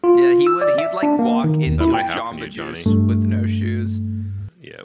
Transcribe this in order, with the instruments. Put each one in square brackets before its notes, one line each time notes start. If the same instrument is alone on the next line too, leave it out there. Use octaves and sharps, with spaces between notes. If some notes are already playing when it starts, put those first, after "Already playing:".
[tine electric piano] F4
E6
D5
E5
D4
A#3
D#3
D#2
E4
G5
[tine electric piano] G2 [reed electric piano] A3